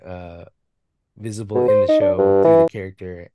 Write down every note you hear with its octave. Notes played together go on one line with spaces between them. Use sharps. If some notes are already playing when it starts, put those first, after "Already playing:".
B2
C5
D#4
D4
G2
E3